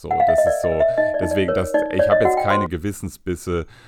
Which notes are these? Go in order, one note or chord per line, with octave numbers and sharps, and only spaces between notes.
F#5
F5
E5
D#5
A#4 D5
D#5
A#4
E5
D#4 D#5
D5
D#4
D5
A#4 C#5
D#4 D5
C#5 D5
D#5
F#4 F#5
G5
C5 C6